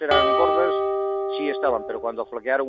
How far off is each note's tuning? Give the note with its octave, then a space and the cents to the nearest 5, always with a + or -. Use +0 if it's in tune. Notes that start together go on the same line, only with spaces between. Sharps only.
G4 +0 D#5 +0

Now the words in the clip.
eran gordas, sí estaban, pero cuando flaquearon